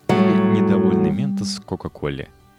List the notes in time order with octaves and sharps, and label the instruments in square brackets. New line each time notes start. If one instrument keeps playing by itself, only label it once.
[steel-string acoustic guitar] A2 F#3 A3 [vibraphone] G3